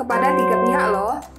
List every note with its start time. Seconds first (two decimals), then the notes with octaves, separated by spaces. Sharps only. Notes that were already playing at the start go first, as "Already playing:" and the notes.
0.12 F#3 C5